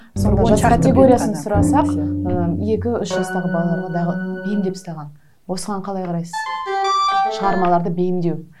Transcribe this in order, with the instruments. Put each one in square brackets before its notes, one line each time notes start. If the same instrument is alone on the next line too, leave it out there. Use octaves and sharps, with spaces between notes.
[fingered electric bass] B1 G2
F2 G#2 C#3 F#3
G1 E2 C#3
C3 E3
F#2 A2
C#4
[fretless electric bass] F#2 F3 D4
[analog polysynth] F#3 F#6
[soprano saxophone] A5
C6
G4
D6
G5
A3
F4